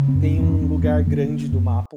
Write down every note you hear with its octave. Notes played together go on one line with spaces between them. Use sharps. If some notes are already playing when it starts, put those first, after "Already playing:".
Already playing: C#3
C4
F#2
C#4
E2 C4
C#4
E2 C4
F2 B3
D3 A#3
D3
F#2